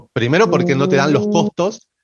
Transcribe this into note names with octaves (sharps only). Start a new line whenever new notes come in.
F3
F#3
G#3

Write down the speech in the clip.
primero porque no te dan los costos